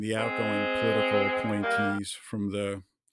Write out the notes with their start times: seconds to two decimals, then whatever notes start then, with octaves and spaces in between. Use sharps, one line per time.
0.17 G#3 C4
1.62 G3 A#3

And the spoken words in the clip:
the outgoing political appointees from the